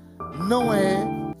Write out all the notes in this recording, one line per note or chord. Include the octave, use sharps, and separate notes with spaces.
E2 D6
D6
D3 A3 E4 G5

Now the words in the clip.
não é